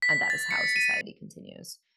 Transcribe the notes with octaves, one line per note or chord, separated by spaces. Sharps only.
B6
A6
C#7
D#7